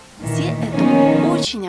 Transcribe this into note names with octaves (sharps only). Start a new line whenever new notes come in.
A#2 D#3 E3
D#3 F3 A#3 B3 C#4 D#4